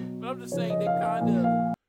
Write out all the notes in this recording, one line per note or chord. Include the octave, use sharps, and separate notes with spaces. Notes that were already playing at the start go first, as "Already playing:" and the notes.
Already playing: B2 F#3
C#3 F3 C#5
D#5
F5
F5
A#2 F3
F5